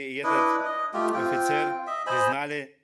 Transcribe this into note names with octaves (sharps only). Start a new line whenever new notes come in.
D4 E4 B4 D#5
D#5
A3 F4 G4
C4 F4 G5
D#5 E5
C5 D#5 G#5 B5